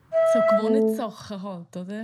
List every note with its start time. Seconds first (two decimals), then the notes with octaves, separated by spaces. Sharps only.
0.13 E5
0.60 A3